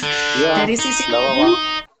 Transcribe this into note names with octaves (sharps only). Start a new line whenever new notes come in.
D3
D#4
D#4
D#4 D#5